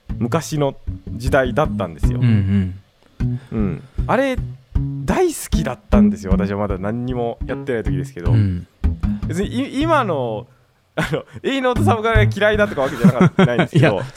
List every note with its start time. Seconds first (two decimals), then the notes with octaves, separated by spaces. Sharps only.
0.09 A2
0.87 F#2
1.07 F#2
1.26 F#2
1.45 G#2
1.65 G#2
2.03 B2
3.20 B2
3.59 C#3
3.98 B2
4.37 B2
4.75 C#3
5.53 A3
5.93 G#3
6.31 F#3
6.70 E3
7.09 C#3
7.41 D3
7.48 C#3
7.86 C#3
8.26 F#2
8.84 E2
9.03 G#2
9.22 A2
9.43 A2
9.81 B2
11.76 G#2
12.15 A2
12.54 G#2